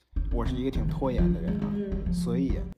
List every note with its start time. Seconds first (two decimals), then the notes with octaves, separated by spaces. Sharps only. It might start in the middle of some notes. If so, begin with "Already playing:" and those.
0.16 D#4
0.31 C#4
0.45 C4
0.75 D#3
0.89 F3
1.04 G3
1.18 F3
1.48 G#3
1.62 G#3
1.92 G3
2.06 F3
2.49 G3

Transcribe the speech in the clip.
我是一个挺拖延的人啊，嗯所以